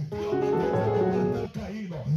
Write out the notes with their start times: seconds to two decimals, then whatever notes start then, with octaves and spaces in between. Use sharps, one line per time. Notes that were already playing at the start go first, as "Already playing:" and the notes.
0.12 G#3
0.32 C#3 F#4
0.42 G#4
0.52 E3 G#3 F#4 A4
0.63 G#4 B4
0.73 A2 A4 C#5
0.87 G#4
0.95 F#3 A3
1.01 F#4
1.15 B2 G#4